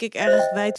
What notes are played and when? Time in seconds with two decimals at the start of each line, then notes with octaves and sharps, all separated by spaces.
0.21 E5
0.27 C5
0.33 D#5
0.39 G5